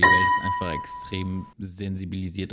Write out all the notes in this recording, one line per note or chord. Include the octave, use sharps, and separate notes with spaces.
B5 A#6